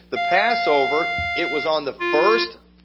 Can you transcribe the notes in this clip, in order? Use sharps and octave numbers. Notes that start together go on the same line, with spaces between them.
F5
F4